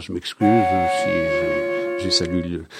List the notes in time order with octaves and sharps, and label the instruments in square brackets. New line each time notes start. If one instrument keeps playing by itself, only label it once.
[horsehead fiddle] C#5 [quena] F#5
[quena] F4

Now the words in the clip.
je m'excuse si j'ai sali le,